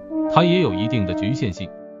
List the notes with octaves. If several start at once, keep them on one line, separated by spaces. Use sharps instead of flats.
D#4